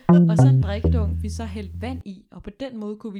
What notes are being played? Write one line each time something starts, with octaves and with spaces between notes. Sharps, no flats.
F3
E3
C3
E2
E2
F2